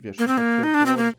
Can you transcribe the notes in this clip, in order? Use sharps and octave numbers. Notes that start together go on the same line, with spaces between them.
A#3
C4
A#3
D#4
D4
C4
A#3